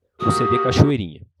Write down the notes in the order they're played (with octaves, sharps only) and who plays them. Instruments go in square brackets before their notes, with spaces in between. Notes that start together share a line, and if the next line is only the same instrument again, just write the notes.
[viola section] A#3 F#4 G4 [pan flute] D#6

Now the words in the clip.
o CD Cachoeirinha,